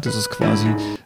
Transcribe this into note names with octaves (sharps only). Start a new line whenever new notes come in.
B4
A2 D3 E4
G#2